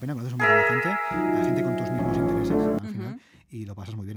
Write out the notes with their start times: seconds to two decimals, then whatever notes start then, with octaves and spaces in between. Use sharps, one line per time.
0.39 G#4 A#4 E5
1.11 F3 F#3 D#4
1.98 A1 F3 C#4
2.50 D3 A3 D5